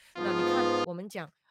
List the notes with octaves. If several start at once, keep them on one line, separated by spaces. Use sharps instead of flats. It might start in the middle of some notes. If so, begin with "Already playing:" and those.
G#2 F3 B3 F4